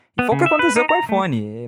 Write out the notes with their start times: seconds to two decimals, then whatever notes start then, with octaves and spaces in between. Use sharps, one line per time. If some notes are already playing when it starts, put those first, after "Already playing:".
0.19 B3
0.32 C#3
0.46 E5
0.59 B4
0.76 D#4
0.89 A#5
1.09 A3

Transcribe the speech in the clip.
E foi o que aconteceu com o iPhone.